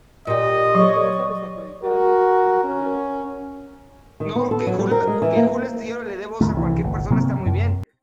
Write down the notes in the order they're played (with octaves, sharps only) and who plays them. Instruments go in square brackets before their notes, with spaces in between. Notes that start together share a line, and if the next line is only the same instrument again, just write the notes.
[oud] A#2 G4 [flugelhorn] D#5
[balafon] F#3 [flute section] C#5 D5 C#6
[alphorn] F#4 [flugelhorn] A#4
[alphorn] C#4
[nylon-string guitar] D#3
B3
A4
F#3
G3
A#4
G#3
E3
A#3
[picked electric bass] F2 B2 D#3 A3
C2 E3
G1
C3 F#3 A#3 C4
F#2